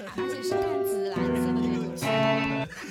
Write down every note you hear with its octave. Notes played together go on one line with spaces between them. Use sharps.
F#4
G4 E5 F5
E2 F#3
C#3 A3